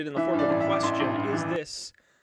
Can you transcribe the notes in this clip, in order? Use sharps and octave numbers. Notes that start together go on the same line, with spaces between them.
E3 E5
G2
D5
A1
E5
G2
D6
A1 C6
A1
G2
E3